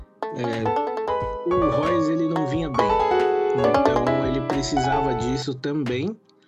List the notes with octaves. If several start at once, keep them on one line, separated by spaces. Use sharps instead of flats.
A3
C#4
B3 A4 A5
D4
B3
A3
G#3 B4 B5
C#5 C#6
D5 D6
D5 D6
C#5 C#6
F#3
C#6
G#3 B4 B5
A4 A5
G#4 G#5
F#4 F#5
C#5
B3 D4 D5
C#4
A3
G#3
G#3 E4 E5
F#3
F#5
G#5
A4 A5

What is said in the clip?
é, o Royce ele não vinha bem. Então ele precisava disso também,